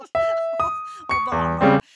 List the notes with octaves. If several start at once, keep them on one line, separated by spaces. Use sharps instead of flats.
E5
D#6
C#6 C#7
E2
C#3 G3 C4